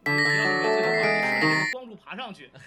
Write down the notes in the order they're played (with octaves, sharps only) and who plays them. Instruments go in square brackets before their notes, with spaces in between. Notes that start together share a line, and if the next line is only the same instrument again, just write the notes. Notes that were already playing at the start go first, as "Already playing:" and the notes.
[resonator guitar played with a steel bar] D3 [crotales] B6
[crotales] A#6
[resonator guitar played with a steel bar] D3 [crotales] A6
[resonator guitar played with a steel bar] F#3 [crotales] A#6
[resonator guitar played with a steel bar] A3
[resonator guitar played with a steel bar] E2 [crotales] B6
[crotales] C7
[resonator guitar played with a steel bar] G#3 [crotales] D7
[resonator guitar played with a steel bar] C3 [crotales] C7
[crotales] B6
[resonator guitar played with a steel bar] D#3 [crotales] A#6
[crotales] A6